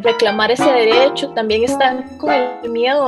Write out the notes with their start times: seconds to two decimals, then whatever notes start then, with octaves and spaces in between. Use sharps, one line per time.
0.05 A#4 B5
0.27 G5
0.59 C#4 E4 F#5 B5 D6 D#6
0.91 F4 G4 A#4 B5 D#6 E6
1.68 C#4
2.27 G#4 F5 F#5 A5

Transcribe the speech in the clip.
reclamar ese derecho. También están con el miedo,